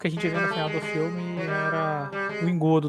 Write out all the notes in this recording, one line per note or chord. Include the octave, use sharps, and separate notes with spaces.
G#3
G3
A3
G#3
G#3
F#3
G3
G3
G#3